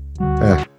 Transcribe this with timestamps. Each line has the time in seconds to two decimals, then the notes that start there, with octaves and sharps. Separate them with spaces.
0.20 D2 D3 G3 F#4